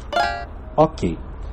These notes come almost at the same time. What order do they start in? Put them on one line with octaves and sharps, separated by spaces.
D5 F5 G#5 G4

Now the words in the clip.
Ok.